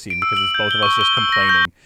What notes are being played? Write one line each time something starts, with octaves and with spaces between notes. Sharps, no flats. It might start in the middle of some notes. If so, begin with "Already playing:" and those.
D7
E6
F#7
G6
G7
C#6
G7
E6
A#6
G6